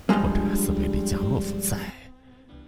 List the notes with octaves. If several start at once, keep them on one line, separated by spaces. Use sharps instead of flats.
G2 F3 G3 G#3 A#3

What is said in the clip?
或者斯维利加洛夫在。